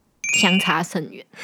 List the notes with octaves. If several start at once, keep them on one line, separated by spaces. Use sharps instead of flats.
D7
D#7
F7
F#7